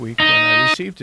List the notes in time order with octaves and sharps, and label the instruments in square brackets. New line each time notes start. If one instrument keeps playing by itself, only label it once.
[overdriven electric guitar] D#4